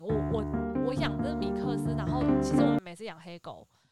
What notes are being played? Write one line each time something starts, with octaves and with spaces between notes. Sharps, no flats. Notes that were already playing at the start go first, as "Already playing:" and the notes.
D2
D2
G3 A#3
D3 C4
D2 A#3
D2 A#3
G3
D3
D2
D2
D4
G3 C4
D3 C4
A#3 D4